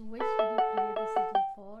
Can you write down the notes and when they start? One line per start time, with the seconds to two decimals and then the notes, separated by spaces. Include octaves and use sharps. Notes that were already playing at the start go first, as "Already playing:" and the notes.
0.20 A4 B4
0.39 E5
0.58 A4 F#5
0.77 F#5
0.96 A4 E5
1.16 F#5
1.35 G5